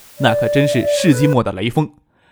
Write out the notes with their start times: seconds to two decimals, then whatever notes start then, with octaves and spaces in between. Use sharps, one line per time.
0.18 D5
0.72 E5
0.80 D5
0.95 C#5
1.05 A4
1.11 B4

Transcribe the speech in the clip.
那可真是世纪末的雷锋。